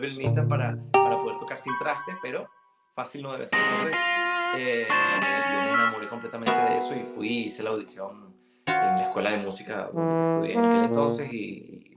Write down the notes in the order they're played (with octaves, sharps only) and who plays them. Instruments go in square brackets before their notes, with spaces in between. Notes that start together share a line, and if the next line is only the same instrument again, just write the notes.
[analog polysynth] A#2 D3
[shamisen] G4 [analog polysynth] A#5
[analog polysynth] B5 C#6 G6
[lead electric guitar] C3 G#3 [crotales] A#6
[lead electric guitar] F4
[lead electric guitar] D4 C5 [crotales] C#6 A6 E7
[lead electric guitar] C#4
[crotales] E6 F6 B6
[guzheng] B3 F#4 G#4 A#4 E5
F4 F#4 C#5
[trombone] E3
A#3
A#2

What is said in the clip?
violinistas para, para poder tocar sin trastes, pero fácil no debe ser. Entonces, eh, nada, yo me enamoré completamente de eso y fui, hice la audición en la escuela de música donde yo estudié en aquel entonces y,